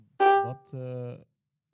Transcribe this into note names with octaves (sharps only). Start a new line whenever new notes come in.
G4